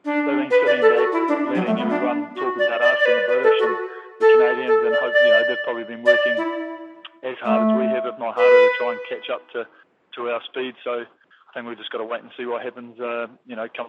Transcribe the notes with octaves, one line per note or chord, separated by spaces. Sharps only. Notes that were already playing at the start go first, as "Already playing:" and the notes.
D4
B4
D5
A4
F#4
E4
D4
F#3
A3
B3
D4
F#4
D5
D5
D5
B4
B4
A4
F#4
A4
A4
D5
D5
D5
E4
A3
B4